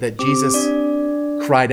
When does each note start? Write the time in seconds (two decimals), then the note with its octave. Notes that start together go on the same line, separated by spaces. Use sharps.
0.19 C4 G4 D6
0.54 D4 D5